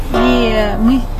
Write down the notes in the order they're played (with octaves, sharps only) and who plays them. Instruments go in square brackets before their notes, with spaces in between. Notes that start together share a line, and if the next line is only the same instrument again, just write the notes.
[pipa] F#3 G#3 F4 [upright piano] F#4 [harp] D5 E5 F#5